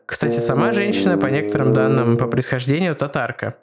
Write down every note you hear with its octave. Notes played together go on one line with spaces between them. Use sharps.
A#2
A#2
G2
G#2
A2
A#2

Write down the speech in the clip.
Кстати, сама женщина, по некоторым данным, по происхождению татарка.